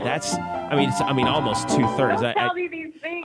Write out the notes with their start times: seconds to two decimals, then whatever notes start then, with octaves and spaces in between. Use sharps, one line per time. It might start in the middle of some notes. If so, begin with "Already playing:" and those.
Already playing: D3 G3
0.09 D5 F5
0.31 F2 F5 A5
0.54 E5 G5
0.77 D3 G3 F5 A5
1.00 G5 B5
1.23 B1 G5 B5
1.52 G5 B5
1.68 B2 A3 D4
1.83 G5 B5